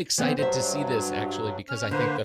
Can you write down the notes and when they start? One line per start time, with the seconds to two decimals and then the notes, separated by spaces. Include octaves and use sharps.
0.18 E3 B3 C4
0.38 G2 F#3 C5 E5
1.69 C#4 F6
1.91 D3 A#3 B4 C5